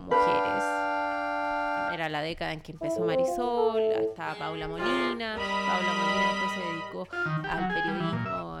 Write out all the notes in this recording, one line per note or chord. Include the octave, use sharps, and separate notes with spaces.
D4 B4 F5 G5
E4
A2
C4
F4
A#3
A4
A3
A2
G#3
A2 C3 G#3 F4
G3 A#4 D#5 B5
F4
D#3
G4
F#3
G#4
G3
E3
A#2
E5